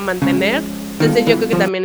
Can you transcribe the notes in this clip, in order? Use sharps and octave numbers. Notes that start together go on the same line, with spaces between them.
C#3 F3 G#3 C#4
D#3 G3 B3 D4 F4 A4
E3
F3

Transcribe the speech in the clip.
mantener. Entonces yo creo que también